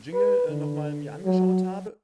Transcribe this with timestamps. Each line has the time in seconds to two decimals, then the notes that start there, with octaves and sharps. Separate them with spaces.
0.14 B4
0.49 D3
1.25 F#3